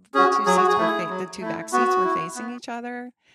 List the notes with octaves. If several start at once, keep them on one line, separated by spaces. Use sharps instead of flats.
C#4 F#4 G#4
F#3 G#4
F#4
G#4
A3 E4
F#3
A3 E4
B3 F#4
E4
B3